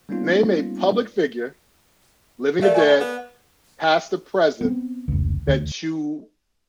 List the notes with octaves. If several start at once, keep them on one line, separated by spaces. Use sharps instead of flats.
G3 A#3 B3 C#4 D#4 F4
A3 A#4 D5 F5
A3 G#5 C#6
B3
B3 C4
F1 C#2
D2